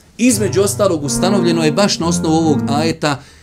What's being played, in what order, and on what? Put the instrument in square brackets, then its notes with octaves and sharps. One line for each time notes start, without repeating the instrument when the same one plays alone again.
[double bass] G2 B2
C3 A#3
F2 F3
A2 A#3